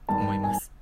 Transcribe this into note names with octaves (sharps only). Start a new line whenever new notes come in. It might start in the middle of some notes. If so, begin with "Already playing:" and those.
G2 D#3 A5
G#5